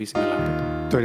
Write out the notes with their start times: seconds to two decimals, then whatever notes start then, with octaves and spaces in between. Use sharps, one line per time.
0.15 G3 D#4 F4
0.39 D#2
0.62 D#2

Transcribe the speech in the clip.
Weise wir leben. Du hast